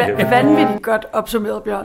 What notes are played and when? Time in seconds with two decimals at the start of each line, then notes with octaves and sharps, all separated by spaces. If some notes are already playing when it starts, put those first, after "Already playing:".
0.12 C3
0.33 G#3
0.52 C4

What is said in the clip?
Altså vanvittigt godt opsummeret, Bjørn.